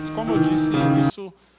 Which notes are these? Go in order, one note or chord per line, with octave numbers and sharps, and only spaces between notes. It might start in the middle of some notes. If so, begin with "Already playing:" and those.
Already playing: D#3
E3
D#3
C#3
D#3